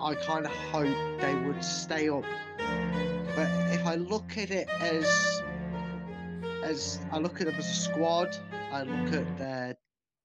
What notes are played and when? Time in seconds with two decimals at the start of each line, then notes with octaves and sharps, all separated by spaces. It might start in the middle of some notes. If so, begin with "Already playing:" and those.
Already playing: F2 F3
0.13 D5
0.48 D#2 D#3 B4
0.83 A#4
1.18 F2 D#3 F#4
1.53 F4
1.88 F#2 D#3 F#4
2.23 G#4
2.58 D2 D3 F3 A#4
2.92 B4
3.27 F2 F3 D5
3.97 F2 F3
4.67 G#2 F3 D#5
5.02 D5
5.38 D2 D3 F3
5.72 A#4
6.06 F2 F3 G#4
6.42 A#4
6.76 F#2 D3 F3
7.46 G#2 F3 D#5
7.81 D5
8.16 G#2 F3 D5
8.51 G#4
8.86 F#2 D3 F3 B3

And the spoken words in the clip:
I kind of hope they would stay up. But if I look at it as as I look at them as a squad, I look at their